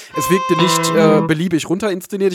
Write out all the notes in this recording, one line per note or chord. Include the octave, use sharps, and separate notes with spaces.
C5
E3
G#3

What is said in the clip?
Es wirkte nicht äh, beliebig runterinszeniert.